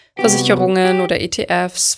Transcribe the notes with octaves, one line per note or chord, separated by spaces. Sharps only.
C3 G3 B3 F#4 G4
G4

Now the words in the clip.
Versicherungen oder ETFs?